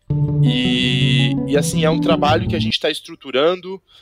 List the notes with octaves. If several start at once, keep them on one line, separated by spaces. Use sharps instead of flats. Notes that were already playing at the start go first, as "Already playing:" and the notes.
D3
D3
B3
F#3
C#3
C#3
C#4
B3
E3
E3
D4
F#3
A2
A2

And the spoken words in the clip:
E, e assim, é um trabalho que a gente está estruturando,